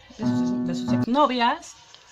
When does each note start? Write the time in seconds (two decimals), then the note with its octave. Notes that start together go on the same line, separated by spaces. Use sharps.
0.22 B2
0.88 B2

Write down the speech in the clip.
de sus, de sus exnovias,